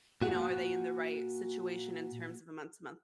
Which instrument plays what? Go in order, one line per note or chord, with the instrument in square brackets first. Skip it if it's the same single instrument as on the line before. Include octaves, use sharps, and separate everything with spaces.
[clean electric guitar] A#2 F#4 F#5